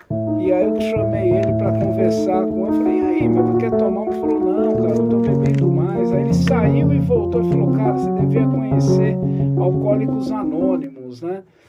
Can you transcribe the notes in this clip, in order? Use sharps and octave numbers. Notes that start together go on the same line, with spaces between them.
A2
D#4
D#4
A3
A3
A2
A2
A2
A2
A2
A2
A3
D#4
A3
A3
D#4
F#4
D#4
A#2
F#4
F#4
A3
A3
F#4
D#4
F#4
A3
A#2
A#3
A#3
C#3
C#3
F3
F3
A#3
C#3
F2
A#3
C#3
F2
F2
F3
F3
C#3
C4
F#4
F#3
C#3
C4
C4
C#3
F#3
F#3
C#3
C#3
F#4
C#3
C4
C4
C4
D#4
C4